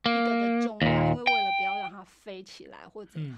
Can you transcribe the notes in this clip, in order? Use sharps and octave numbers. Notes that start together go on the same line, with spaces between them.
A#3
D#2 A#2
G5